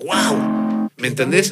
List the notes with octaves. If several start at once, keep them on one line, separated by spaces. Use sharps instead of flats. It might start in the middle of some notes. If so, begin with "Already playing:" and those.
A3 C4 D#4 C#5 D#5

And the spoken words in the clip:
¡Wow! ¿Me entendés?